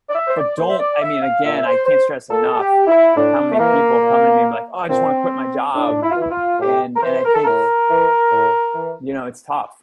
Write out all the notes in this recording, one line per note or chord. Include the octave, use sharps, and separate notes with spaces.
D5
E5
C5
D5
A#2 C5
E5
D5
E5
F5
A#2 E5
C5
C5
A#2 A4
A4
G4
E4
A2 D4
A3
E3 A#3
A#2
A#2 C4
A2 D4
E4
F4
E3 E4
F4
A2 G4
A#4
E3 C5
A#4
A4
A2 A#4
E3
A2
E3